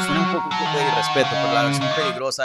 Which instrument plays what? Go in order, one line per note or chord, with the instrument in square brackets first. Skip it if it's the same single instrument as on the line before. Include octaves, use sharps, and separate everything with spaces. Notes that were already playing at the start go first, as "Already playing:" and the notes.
Already playing: [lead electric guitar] F#3 [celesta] F6 F#6
[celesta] C#6
A#5
[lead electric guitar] F#3 [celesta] A5
[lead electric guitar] D#3 [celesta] F#5
[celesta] A#5
A5
F#5
F#5
[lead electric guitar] C#3 [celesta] F5
[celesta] D#5
F5
[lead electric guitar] C#3 [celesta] D#5
[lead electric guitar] D#3
F3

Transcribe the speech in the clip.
suena un poco de irrespeto, pero la versión peligrosa